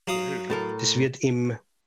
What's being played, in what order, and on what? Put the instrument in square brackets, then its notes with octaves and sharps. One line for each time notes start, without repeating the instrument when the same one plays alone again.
[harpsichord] F#3 F5 D#6
[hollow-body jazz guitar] A2 A4 A#4